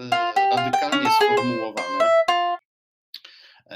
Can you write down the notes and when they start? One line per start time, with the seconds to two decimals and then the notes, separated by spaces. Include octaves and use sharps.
0.12 F4
0.36 G4
0.57 F4
0.73 G5
0.92 C#4
1.05 A4
1.21 G#4
1.37 C5
1.77 C5
2.00 E5
2.28 F4